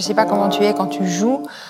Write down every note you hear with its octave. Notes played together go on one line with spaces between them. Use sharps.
D3
F3
F#3
G#3
D3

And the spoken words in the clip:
sais pas comment tu es quand tu joues,